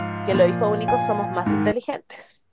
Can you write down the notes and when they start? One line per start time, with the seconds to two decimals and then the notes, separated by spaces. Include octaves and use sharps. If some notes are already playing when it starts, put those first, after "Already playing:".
Already playing: G#2 F3 F5
0.31 A#2 F3
0.88 G#5
1.46 G#2 D#3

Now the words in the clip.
que los hijos únicos somos más inteligentes.